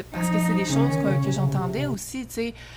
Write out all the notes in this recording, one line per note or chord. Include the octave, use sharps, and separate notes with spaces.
F3 D#4
C#3 C#4
D#3
C#3
C3
C#3
C3
C3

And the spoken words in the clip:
parce que c'est des choses que, que j'entendais aussi, tu sais,